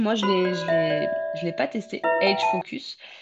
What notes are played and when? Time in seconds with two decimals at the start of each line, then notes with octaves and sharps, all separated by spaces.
0.23 F#4 C5 B5
0.45 D5
0.68 E5
0.90 D5
2.04 E4 B4 E5
2.27 G5
2.43 A5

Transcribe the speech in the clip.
Moi, je l'ai, je l'ai, je l'ai pas testée. Age Focus